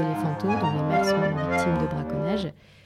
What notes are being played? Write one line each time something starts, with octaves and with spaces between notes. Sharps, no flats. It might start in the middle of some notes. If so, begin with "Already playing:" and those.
Already playing: F3
G#2
G#2
F2 G#5
A#5
F2
G3 F5
F2 D5
D5
F2
D#5
F3 F5
D#2
D#2
G3
D2